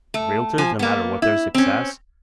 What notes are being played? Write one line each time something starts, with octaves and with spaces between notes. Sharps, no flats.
A3
F3 G#5
A#3 B3
E4
C4 C#4